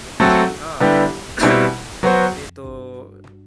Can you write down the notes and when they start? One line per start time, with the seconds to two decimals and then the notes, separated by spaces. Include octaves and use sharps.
0.20 F#3 A3 C4 F#4 A4
0.80 D3 G3 B3 E4 G4
1.41 B2 G3 C4 E4
2.03 F#3 B3 F#4 C5